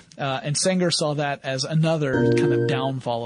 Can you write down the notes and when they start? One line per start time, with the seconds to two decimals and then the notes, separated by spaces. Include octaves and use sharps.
2.13 B2 D4 F4 A#4 G6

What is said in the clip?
Uh, and Sanger saw that as another kind of downfall